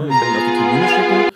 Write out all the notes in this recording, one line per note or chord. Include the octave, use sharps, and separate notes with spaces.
B3 F4 G#4 A#5
G#5